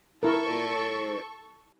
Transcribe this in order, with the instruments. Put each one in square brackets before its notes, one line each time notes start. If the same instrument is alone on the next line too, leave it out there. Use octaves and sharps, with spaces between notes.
[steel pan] E4 A#4 [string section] A4 C#6